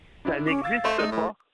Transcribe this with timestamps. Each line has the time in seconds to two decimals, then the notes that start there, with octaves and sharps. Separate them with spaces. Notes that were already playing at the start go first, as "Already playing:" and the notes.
0.25 D4 E4 D5
0.47 C#4 C#6 D6
0.63 F5 E6 G#6 A6
0.85 A3 C5 D#5 C#6
0.99 G#3 A3 D#4
1.12 A2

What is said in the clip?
ça n'existe pas.